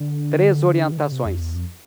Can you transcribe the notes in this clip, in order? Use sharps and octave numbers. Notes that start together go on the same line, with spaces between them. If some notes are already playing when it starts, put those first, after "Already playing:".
Already playing: D3
E3
D3
C3
F2
E2
F2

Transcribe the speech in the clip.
Três orientações.